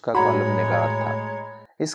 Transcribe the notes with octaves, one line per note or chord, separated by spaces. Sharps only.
A2 G#3 F#4 C#5 A#5 B5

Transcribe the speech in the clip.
کا کالم نگار تھا۔ اس